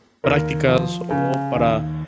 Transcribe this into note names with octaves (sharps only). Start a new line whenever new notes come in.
D#2 A#4
F3
C#3
D#2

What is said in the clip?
prácticas o para